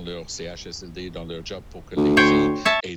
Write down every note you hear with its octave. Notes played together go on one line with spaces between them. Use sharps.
D2
C5 C#5 G5
C#5 E5 A5